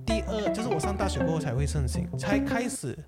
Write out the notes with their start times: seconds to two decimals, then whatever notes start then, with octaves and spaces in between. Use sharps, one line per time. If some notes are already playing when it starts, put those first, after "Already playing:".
Already playing: C3
0.09 C2 E4 E5
0.28 F#3
0.39 D#5
0.46 F#3 E4 E5
0.59 F#4 F#5
0.65 C#3
0.71 G4 G5
0.83 D#2 F#4 F#5
1.02 D#2 D4 D5
1.15 C#5
1.20 F3 C4 C5
1.39 D3
1.58 D#2
1.77 D#2
1.95 F3
2.13 C3
2.23 C5
2.32 C#2 C#4 C#5
2.51 C4 C5